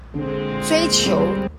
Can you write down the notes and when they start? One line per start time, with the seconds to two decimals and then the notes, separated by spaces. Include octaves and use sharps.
0.14 A#2 D3 G#3 C4
1.06 G3